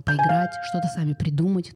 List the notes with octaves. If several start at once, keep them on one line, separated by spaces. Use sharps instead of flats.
G6
G#5
F5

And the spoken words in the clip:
поиграть, что-то сами придумать.